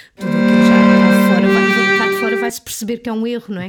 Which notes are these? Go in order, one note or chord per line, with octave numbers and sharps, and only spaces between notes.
G3 A#3 C5
G4